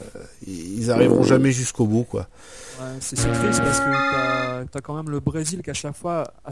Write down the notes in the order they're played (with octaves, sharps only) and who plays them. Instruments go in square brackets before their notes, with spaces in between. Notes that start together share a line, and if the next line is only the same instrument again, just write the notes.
[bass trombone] F#1
[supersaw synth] A#2 [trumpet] C#4
[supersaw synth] D#6 A6 C7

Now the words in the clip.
ils arriveront jamais jusqu'au bout quoi. c'est triste parce que tu as, quand même le Brésil qui à chaque fois, à